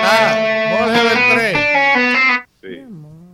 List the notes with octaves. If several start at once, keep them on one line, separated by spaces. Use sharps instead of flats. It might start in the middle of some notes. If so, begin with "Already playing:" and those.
Already playing: A3
A#3
B3
D4
C#4
B3
C4
B3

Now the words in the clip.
Ah, Jorge Beltré. Sí.